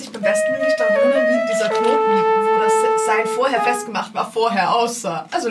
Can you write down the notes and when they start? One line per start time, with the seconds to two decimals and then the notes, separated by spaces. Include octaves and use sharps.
0.23 D#5
0.59 D#5
0.78 D#5
0.96 C#5
1.15 D#5
1.34 E5
1.71 A4
3.55 G#4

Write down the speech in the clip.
dich beim besten Willen nicht daran erinnern, wie dieser Knoten, wo das Seil vorher festgemacht war, vorher aussah. Also